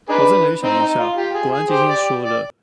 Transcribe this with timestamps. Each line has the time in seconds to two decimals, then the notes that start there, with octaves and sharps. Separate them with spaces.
0.09 D4 D#4 G#4 B4
0.63 C4 D#4
0.81 D#4
0.98 F4
1.16 F4 G4
1.34 G#4
1.52 G#4
1.70 G4 C5
1.89 D5
2.24 D5